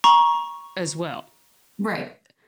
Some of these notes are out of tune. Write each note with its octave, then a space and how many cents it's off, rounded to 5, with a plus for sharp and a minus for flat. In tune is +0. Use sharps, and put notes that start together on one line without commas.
A#5 +25 C#6 +0